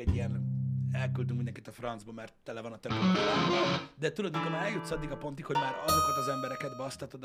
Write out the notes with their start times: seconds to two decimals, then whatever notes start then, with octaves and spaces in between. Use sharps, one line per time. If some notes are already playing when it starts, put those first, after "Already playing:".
0.07 G2 C3
2.90 A2
3.01 F#3
3.15 D#4 G#4 A4 D#5
3.33 D3 D#3 F3 G#3 B3 C#4
3.50 F4 C#5
3.63 C#3 F3 C#4 E4 A#4 C#5
4.34 E3 A3 D4
5.55 B4 D5 A#5
5.88 D#5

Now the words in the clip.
egy ilyen elküldünk mindenkit a francba, mert tele van a tököm a világgal, de tudod, mikor már eljutsz addig a pontig, hogy már azokat az embereket basztatod,